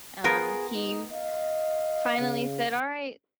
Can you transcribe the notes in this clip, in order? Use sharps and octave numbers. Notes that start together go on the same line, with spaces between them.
B3 F4 G#4 A#4
D#4
D#5 F5
C#3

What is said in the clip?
Um, he finally said, "All right,